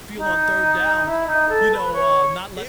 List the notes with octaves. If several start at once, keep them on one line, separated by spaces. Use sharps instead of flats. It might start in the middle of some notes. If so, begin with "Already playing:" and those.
D#4
E4
D#4
A4
B4
C#5